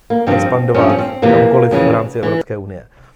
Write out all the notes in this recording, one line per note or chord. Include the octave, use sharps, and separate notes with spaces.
A#3
G2 F3 C4
G2 F3 C#4
C#4
C4
F2 C3 E3 A#3
F2 C#3 E3
E3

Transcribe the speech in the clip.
expandovat kamkoliv v rámci Evropské unie.